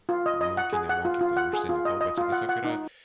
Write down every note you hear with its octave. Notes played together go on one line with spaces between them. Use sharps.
F4
D#5
D#5
F#5
G#4
F#5
F4
F4
F#5
G#4
F4
D#5
D#5
F4
F#5
F#5
D#4